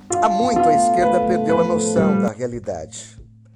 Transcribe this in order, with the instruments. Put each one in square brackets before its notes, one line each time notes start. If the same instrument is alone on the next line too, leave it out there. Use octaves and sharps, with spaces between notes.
[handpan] D4 [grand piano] F4
[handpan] B3
[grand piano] F4
[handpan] A3
[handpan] A3 [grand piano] B4
[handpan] A3
[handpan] F3 [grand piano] B4
[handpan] A3
[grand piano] G3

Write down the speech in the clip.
há muito a esquerda perdeu a noção da realidade,